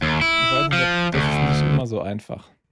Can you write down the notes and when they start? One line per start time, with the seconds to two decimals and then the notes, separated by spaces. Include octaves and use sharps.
0.02 D#2
0.22 E4
0.73 F3
1.14 D2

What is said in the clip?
Ich weiß nicht, ob das ist nicht immer so einfach,